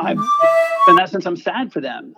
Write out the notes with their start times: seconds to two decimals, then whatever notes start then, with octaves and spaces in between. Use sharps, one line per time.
0.18 D6
0.39 E5
0.77 C#6